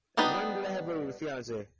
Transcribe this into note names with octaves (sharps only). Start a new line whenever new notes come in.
G3 B3 D4 D#4 B4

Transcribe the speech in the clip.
When did I have a fiance?